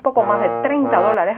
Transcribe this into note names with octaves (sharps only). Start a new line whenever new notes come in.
A#2
A#2